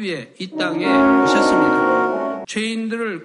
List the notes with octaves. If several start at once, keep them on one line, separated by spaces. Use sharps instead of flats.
D3 F#3 D#4
A3 C#4 F#4 A#4
C4 D4 D#4
A#2 E3 C4
G3 A3 C#4